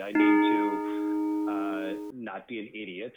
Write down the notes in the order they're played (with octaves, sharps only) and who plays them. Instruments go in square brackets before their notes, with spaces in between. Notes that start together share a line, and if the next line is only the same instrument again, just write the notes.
[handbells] D#4 G#4